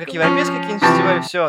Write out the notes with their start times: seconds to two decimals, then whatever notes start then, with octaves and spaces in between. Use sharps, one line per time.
0.22 F3 C#4
0.82 C3 E3 F3 G5 A5 C#6